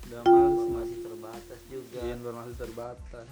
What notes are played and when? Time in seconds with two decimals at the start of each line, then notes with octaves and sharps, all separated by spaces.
0.26 F4 G5